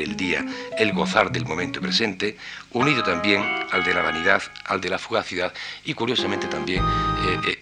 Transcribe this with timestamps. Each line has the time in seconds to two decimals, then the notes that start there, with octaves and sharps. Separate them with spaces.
0.08 G#3
0.23 A4
0.40 C4
0.53 B4
0.72 E5
0.92 F#3
1.13 A#4
1.30 B2
1.49 A#4
1.61 C#4
1.82 F#3
2.81 G#3 D#6 E6
3.40 E4 F#4 G4 F5 F#5
3.74 G#4 F#5
6.18 G3 G#3 F4 C5
6.76 A1 G#2 D#3 E3 F4 G4 D#6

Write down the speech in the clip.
el día, el gozar del momento presente, unido también al de la vanidad, al de la fugacidad y curiosamente también eh, eh,